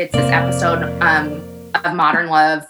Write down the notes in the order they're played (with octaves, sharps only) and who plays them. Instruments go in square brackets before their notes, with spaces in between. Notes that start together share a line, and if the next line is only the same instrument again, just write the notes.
[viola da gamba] F2 [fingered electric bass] C3 [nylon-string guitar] A#3 C5 [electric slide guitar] D5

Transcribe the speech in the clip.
It's this episode um, of Modern Love.